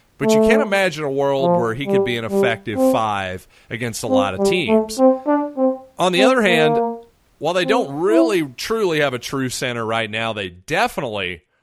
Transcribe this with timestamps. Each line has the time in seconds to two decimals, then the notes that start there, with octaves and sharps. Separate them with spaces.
0.23 A3
1.41 F3
1.86 G3
2.30 G3
2.76 C4
4.09 C4
4.38 G3
4.68 A3
4.98 C4
5.27 D4
5.57 C4
6.17 C4
6.47 A#3
7.64 C4
8.09 E4